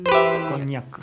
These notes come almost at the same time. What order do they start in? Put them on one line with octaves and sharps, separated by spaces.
C5 B4 G4 E5